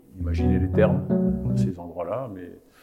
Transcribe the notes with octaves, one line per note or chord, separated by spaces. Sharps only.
E2
B2 F#3 B3 F#4
F#2
D3 F#3
C3
F#3 A3
C2
B2 G3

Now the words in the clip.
imaginez les termes à ces endroits-là, mais,